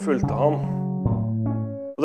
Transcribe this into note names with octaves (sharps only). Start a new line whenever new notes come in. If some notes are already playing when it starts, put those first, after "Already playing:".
Already playing: G3
C#3
F#3
A2
C#4